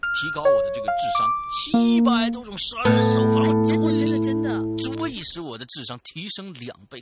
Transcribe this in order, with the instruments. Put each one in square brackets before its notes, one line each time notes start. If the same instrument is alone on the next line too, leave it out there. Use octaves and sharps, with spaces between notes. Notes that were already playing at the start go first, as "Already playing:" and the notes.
[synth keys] F6
C#5
F5
D6
A#3
[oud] A2 B3